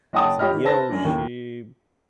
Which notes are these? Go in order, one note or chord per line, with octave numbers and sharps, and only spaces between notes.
F#1 D#5 F#5 G5 A5 D#6
F4 G4 C#5 D#5 B5 F6
D#3
B4 C5 A5 E6 A#6
F#2 C#4 D4
D#2 A2 A#4